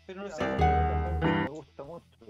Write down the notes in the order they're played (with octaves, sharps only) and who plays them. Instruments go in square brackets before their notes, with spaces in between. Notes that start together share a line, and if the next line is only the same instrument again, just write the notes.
[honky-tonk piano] C2 [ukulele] D5
[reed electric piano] D#2 [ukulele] G#4 F#5
[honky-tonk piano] G2 E3